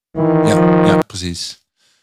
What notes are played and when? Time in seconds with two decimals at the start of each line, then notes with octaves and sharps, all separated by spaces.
0.17 D#3 E3
0.53 F3